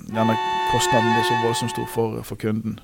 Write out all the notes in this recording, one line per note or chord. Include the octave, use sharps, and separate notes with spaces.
F#4 A5